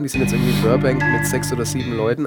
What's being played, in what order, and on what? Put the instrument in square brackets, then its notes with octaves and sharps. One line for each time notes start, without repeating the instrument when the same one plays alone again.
[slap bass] G1 A#2 [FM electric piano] G3 [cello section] D4 F4 [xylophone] D#7
[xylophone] A5 G#6 B6
[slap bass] C#3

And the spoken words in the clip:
Die sind jetzt irgendwie in Burbank mit sechs oder sieben Leuten.